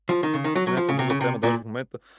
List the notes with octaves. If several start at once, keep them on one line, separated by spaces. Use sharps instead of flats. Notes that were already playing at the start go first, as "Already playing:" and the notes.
F3
D#3
C#3
D#3
F#3
F#3
F3
C#3
C3
C#3
C3
A#2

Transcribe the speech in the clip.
на някаква друга тема. Даже в момента,